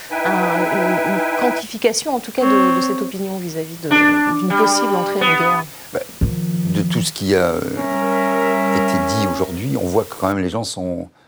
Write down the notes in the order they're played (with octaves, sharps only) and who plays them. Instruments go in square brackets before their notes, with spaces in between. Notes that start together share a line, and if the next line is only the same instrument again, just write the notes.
[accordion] D#4 E4 B4 E5 G5 G#5
[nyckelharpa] C4 C#5
[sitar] D4
G3
B3
[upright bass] D#3 F3
[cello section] G3 A#4 E5 [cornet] C#4